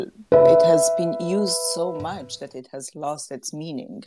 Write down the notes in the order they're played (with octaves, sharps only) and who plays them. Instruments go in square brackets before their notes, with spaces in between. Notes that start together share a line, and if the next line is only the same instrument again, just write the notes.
[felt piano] B4 E5